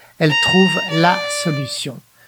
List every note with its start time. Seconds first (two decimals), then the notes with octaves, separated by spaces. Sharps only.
0.29 A#5
0.90 D5